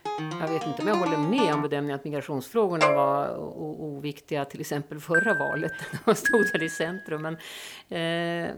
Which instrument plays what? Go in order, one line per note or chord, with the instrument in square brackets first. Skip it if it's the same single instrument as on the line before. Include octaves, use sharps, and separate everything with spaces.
[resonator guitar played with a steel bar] G#4
D#3
F3
G4
A#3
D#4
F4
D4
C#4
D4
E2
[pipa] E4 C5 D5
[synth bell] G6
G#6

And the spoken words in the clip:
Jag vet inte om jag håller med om bedömningen att migrationsfrågorna var oviktiga till exempel förra valet. De stod där i centrum. Men eh,